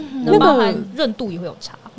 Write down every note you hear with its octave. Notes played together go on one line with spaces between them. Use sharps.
D#3